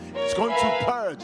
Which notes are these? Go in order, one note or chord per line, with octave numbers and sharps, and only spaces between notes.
A#4 C#5
A#4 B4 E5 F5 G#5 B5